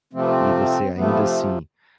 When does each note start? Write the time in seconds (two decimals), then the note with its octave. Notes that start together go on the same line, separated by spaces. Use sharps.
0.13 C3 F3 A3 C4
0.21 B3
0.28 C4
0.95 C3 F3 A3 B3
1.22 A3
1.43 A3